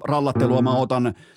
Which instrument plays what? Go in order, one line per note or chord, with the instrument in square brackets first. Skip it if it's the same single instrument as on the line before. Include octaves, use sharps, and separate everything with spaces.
[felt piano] A#2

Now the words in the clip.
rallattelua, mä otan